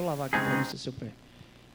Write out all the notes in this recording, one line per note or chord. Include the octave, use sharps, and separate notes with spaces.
C#3 G#3 C4 D#4 G#4